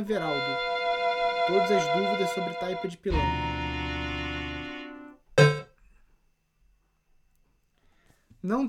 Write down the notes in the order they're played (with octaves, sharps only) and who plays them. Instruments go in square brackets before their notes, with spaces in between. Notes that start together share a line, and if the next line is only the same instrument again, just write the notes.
[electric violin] B4 F5
[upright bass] D2 B2 [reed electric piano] E3 A#5 [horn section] C4 D4 [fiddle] F4 F#4
[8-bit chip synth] D3 A4 C5